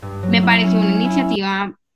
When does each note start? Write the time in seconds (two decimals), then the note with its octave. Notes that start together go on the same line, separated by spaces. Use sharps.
0.02 G2
0.23 F#3
0.43 E4
0.63 C#4
0.83 C#4
1.04 E4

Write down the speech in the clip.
Me pareció una iniciativa